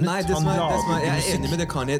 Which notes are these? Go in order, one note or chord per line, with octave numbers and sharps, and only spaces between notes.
D2 G5
C3 G3 A5
C6
D2 A#5
C3 G3
E1
D2 D3 G3
E1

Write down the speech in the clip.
Nei, det som er, det lager som er, jeg er enig med det Kanye.